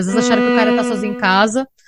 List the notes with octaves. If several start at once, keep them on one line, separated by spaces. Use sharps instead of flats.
B3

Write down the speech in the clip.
Às vezes acharam que o cara estar sozinho em casa.